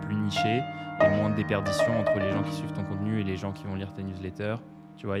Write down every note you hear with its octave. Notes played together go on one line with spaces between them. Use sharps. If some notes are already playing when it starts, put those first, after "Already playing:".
Already playing: G2 D#3
F5
D#2 D#3 D#5
D5
D#5
D5
D#5
D5
G2 D#3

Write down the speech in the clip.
plus niché, et moins de déperdition entre les gens qui suivent ton contenu et les gens qui vont lire ta newsletter. Tu vois, il